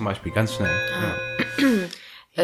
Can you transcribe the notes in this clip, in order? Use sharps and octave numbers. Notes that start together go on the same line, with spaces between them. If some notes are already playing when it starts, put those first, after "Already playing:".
A#2 C5
F#6 G#6 D#7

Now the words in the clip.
Beispiel, ganz schnell. Ah. Ja.